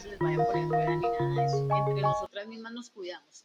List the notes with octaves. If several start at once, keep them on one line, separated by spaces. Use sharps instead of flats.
D#3 F4
A#4 F5
D#3 F4
A#4 F5
F4
A#4 F5
C#3 F4
A#4 F5
G#4
D#5 G#5 C#6
G#4
D#5 G#5 C#6